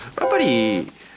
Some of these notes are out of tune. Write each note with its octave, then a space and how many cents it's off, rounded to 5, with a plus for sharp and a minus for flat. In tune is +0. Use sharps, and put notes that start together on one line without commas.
C5 +0 G5 +0 B5 +20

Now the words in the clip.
やっぱり